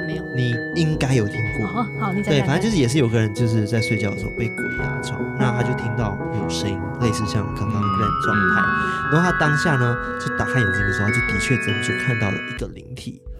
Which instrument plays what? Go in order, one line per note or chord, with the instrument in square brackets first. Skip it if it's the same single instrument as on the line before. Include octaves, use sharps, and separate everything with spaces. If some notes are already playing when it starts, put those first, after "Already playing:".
Already playing: [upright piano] D#3 F#3 [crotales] A6
[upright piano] F#3
D#3
[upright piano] D#3 [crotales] A6
[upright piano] E2
E2
D#3
[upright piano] C#2 [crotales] C#7
[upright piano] C#3
C#3
C#2
C#3
E3
C#2
E3
F#3
E4
B3
E4
[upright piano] B3 [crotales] C#7
[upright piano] F#3
F#3
F#3
[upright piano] B2 [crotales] F#6
[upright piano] C#2
C#2
B2
G#3
C#2
C#2
C#2
E3
E2
E3
C#3
[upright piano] E2 [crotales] C#6
[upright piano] C#3
C#3
C#3
[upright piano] C#3 [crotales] D#6
[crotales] D#6
[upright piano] C#3 [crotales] E6
[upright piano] F#3 [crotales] F#6
[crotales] G#6
[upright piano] F#3 [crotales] F#6
[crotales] C#6
[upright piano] D#2 [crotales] D#6
[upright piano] F#3 [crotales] C#6
[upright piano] C#3 [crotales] G#6
[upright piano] F#3 [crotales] B6
[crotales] G#6
[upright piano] B2 [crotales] A6
[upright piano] G#3
B3
B3
[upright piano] B3 [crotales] G#6
[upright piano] B3
[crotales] G#6
[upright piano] B2
[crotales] B6
A6
[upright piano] F#4
[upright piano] B2 [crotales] C#7
[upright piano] A3 [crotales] C#7
[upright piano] F#3 [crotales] D#7
[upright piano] B2 [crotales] F#7
[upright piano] F#3 [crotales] A6